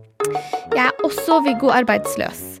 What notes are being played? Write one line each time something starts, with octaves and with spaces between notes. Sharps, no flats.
G#4
F#5
F#5
A#4
C#5
G#4
C#5
A#5
F5
B3
D#5
C#5